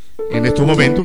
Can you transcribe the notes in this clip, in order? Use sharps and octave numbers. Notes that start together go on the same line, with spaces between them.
A4
D4
A4
E3
B3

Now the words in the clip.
en estos momentos,